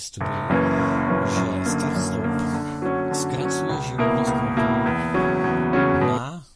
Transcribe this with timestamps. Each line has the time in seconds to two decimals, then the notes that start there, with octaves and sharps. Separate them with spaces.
0.21 F#1
0.49 F#2 E3 A#3 C#4
0.79 F#1
1.08 F#2 E3 A#3 C#4
1.37 F#2
1.66 D3 A#3
1.96 F#2
2.24 D3 A#3
2.53 D3
2.82 F#3 C#4
3.11 D3
3.41 F#3 C#4
3.69 C#2
3.98 B2 A#3 E4 A#4
4.27 C#2
4.56 B2 A#3 E4 A#4
4.86 E2
5.14 C#3 F#3 C#4
5.44 E2
5.73 C#3 F#3 C#4
6.01 B2